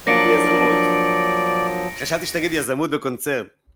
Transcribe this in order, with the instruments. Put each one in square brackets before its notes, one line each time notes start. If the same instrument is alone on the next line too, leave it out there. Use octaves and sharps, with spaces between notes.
[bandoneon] F3 F#3 [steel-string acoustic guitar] A#3 D4 [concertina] D5 [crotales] A#6 C#7 D7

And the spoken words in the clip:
יזמות. חשבתי שתגיד יזמות בקונצרן.